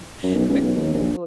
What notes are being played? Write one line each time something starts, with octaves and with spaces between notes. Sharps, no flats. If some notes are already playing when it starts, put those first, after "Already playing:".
F#2
B1
C#2
B1
D#2
A#1